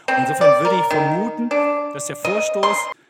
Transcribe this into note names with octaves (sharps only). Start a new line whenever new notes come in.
C4
D5
A#4
D#3
D4
D#5
C6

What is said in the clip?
Und insofern würde ich vermuten, dass der Vorstoß